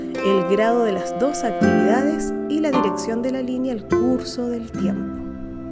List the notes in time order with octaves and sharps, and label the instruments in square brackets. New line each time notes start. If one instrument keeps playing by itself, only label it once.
[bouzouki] C4 C5
[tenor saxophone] F3
[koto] F#3 D4 C5
[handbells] F4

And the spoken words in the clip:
el grado de las dos actividades y la dirección de la línea el curso del tiempo.